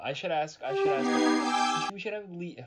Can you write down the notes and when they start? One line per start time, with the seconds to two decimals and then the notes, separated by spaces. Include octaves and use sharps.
0.61 G4
0.94 B3 D#4 G4 G#6 C7
1.35 G5 G#5 D6 E6 G6